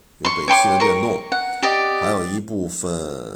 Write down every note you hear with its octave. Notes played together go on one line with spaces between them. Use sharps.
C6 C#6
C#5 G5 C6 D6
A#4 C#6
F#5
G4 D5 D#5